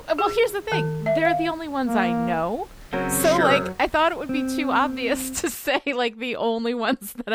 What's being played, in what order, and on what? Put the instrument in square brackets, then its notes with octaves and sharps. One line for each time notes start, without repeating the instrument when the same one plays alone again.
[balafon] G#4
D#3
E5
F5
[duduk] A#3
[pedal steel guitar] C#3 C4 [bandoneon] F#3 [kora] F#4 A#4 C#5
[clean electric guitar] C4